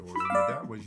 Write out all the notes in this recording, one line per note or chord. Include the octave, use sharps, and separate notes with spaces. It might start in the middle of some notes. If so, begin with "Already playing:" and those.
D5 F5 B5 D6 E6